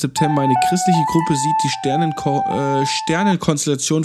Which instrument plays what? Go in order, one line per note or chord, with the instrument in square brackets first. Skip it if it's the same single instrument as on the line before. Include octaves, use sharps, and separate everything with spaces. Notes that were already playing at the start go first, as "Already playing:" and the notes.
[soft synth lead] A5
G5
A5
F#5
A5
B5
A5
G5
F#5
G5
A5